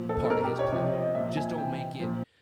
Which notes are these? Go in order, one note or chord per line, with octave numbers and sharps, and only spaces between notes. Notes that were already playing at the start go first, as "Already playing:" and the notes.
Already playing: A#2 F3
A4
A4
B2 A#4
G4
C#5
C3 F3 D#5
D#5
A#2 F3 E5
G#5
C3 E3 G5
A#2 F3